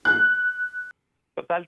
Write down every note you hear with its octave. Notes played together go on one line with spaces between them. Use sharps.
F#6